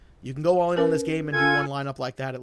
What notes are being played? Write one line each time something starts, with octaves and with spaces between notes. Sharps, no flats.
C#4 A#4 B4
F4 A4 G#5 G#6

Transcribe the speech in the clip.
you can go all in on this game and do one lineup like that at